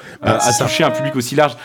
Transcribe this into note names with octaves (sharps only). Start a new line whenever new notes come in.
D4
G#5
D#4
D#4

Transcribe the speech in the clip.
Bah, à ça. toucher un public aussi large.